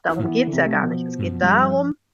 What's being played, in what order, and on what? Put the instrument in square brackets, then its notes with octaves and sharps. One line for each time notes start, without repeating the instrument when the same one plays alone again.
[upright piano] E3
[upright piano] E3 [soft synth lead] B3
[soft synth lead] D3
[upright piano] C3 [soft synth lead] E3
[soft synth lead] A3
G3
[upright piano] B2 [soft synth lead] F3
[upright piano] G2